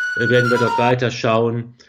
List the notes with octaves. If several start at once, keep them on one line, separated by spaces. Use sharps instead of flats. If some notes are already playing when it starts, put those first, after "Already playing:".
Already playing: F#6
F#6
F6
B5
A#5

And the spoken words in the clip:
äh, werden wir dort weiter schauen,